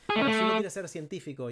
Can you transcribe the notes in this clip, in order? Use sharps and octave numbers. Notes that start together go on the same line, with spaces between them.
G#4
A3
C#4
A3